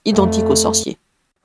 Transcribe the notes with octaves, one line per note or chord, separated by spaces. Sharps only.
F2 A3